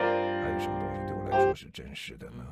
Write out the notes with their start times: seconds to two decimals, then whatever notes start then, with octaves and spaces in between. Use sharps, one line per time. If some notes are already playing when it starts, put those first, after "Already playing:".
Already playing: G2 F3 C4 F4 A#4 D5
1.32 G4 C5